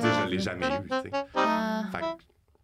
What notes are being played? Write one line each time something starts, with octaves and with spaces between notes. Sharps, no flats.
A3 D4
C4
C#4
C4
C#4
G3 C4 D#4
E4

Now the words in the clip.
je la- l'ai jamais eu, tu sais. Ah. Fait